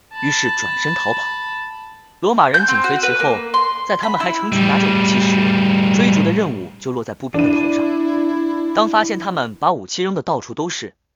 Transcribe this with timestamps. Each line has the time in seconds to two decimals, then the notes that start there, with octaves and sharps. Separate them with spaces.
0.13 A5 B5
2.54 G6
2.68 C4
2.84 F#4
3.03 B4
3.20 A#3
3.54 C6
4.03 B5
4.20 E4
4.52 A2 G3
7.34 D4 E4 D#7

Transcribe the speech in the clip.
于是转身逃跑。罗马人紧随其后，在他们还成群拿着武器时，追逐的任务就落在步兵的头上。当发现他们把武器扔的到处都是，